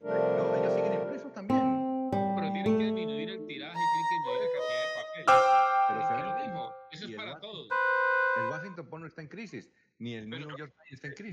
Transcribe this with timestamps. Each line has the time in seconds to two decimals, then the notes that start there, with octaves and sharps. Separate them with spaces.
0.03 C3 F3 G3 A3 D4 A#4
1.50 C4
2.12 G3
2.66 A3
3.76 A#5
4.24 B4
4.59 D#5
5.28 C5 G5 D6 E6 F6
7.71 B4 C5